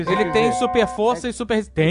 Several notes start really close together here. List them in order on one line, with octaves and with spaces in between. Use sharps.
C5 A#5 C6 F#5